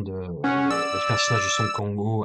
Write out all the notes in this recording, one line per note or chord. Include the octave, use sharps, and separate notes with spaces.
C#4 F#5
D5 E6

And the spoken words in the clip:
de, bah, du personnage de Song Kang-ho